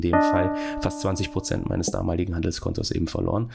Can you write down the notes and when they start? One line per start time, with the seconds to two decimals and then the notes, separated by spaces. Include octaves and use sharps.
0.13 D4 D#5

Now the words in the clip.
dem Fall fast 20 Prozent meines damaligen Handelskontos eben verloren.